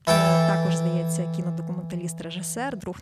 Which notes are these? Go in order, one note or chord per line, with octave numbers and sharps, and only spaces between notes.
E3 A4 G5 A5